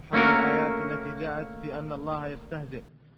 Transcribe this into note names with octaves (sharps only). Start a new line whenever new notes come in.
A3 A#3 C#4 F#4 A#4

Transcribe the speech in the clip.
حول الآيات التي جاءت في أن الله يستهزئ.